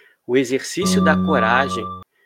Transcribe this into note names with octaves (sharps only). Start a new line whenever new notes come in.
F#2 D6